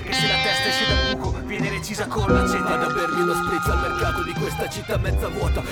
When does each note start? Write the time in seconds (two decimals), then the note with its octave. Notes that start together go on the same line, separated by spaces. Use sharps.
0.13 C4
2.28 F#3 B3 B4 D#6 F6
3.12 F3